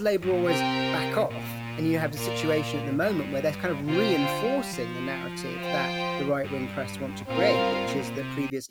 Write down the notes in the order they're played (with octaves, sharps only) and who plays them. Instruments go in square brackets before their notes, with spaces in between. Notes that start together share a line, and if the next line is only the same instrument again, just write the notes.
[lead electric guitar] G2
A#2
[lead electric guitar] C3 [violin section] C4 G4 A#4 G5
[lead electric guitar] A#2
[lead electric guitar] A#2 [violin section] F4 A#4 D5
[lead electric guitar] G2
[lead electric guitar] C3 [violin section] F4 C5 G5
[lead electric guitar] D3
G3
F3
[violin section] F4 C5 G5
[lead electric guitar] G2
[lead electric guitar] A#2 [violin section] C4 F4 A#4 F5
[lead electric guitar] G2
A#2
G2
A#2
C3